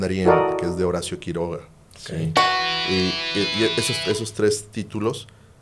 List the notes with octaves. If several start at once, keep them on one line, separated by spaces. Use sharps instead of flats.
E4 F#4 A4 A#4 D5 D#5
E4 F#4 B4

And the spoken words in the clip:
Darien, que es de Horacio Quiroga. Okay. ¿sí? Y, y, esos, esos tres títulos,